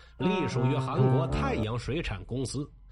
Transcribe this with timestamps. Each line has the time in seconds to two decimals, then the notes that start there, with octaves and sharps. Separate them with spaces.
0.20 F#3
0.54 C3
0.95 C3
1.30 D2